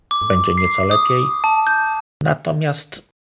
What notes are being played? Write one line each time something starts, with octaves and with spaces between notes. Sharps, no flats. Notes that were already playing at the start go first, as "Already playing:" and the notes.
D6
C7
D#6
A5
G6